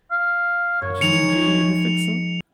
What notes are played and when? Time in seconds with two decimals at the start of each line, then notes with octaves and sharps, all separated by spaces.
0.11 F5
0.82 F#2 C#5
1.01 F3 G#3 D#4 C#7 F7